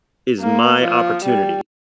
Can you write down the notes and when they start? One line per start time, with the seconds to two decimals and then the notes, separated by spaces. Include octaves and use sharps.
0.40 A#3
0.82 F3
1.25 G3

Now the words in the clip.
is my opportunity."